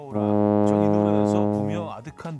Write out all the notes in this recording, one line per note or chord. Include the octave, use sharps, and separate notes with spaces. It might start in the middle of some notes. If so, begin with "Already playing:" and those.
G#2